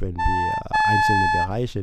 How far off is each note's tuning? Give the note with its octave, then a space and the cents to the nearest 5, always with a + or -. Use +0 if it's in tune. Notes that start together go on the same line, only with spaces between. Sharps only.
A5 +5
A5 -35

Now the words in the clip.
wenn wir äh, einzelne Bereiche